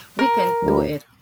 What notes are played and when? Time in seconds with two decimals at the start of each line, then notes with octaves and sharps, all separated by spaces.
0.19 A#4
0.63 D2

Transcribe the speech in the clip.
we can't do it.